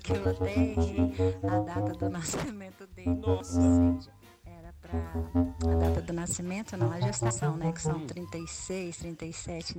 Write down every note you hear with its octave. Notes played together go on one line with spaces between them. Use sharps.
F#2
F#2
F#2
F2
E2
F2
F#2
G2
G#2
G2
G#2
G2
F2
F#2
F2
E2
E2
F2
E2
A#2
B2
A#2
D3
E3
D#3